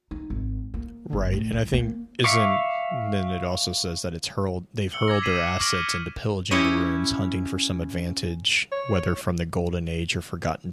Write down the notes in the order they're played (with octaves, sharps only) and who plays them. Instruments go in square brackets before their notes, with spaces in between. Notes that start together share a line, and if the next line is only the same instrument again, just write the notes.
[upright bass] D#4
G#1
A#3
G1
A2
E3
A#3
[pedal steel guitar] E5 F5 C#6 D6
[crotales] E6 C#7 F#7 G7
D6 G#6 A#6
G#6 B6 C7 D#7 E7 F#7
D6 C#7
C#6 D6 F6 A#6 D7 F#7
G6
[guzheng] C#4 E4 G4 C#5 D#5
[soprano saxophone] C#5